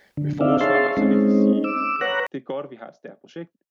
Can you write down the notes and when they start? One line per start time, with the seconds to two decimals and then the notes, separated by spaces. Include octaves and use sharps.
0.17 D3
0.41 C4 D4 D#4 D5 E5 F5
0.61 G#4 C#5 E5 F5 A5 C6
0.97 G#3 C4 C#4 D#4
1.64 D6 E6
2.01 B4 C#5 F#5 A#5 F#6